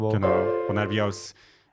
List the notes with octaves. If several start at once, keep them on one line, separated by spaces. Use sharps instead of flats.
F4 A4 C5 D5 C6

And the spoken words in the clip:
Wo, Genau. Und dann wie als